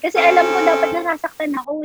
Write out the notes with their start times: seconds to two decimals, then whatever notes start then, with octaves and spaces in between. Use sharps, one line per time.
0.16 C#3 C4 A4